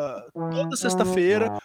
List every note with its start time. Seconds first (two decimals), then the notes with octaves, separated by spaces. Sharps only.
0.36 E3
0.81 F#3
1.28 G#2